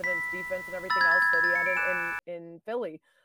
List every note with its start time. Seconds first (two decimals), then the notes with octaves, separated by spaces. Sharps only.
0.03 B5 E6 B6
0.90 B5 E6 A6
1.01 G#6
1.12 A6
1.22 G#6
1.33 G#6
1.44 A6
1.55 C#7
1.66 D7
1.76 G#5 D6 F#6 E7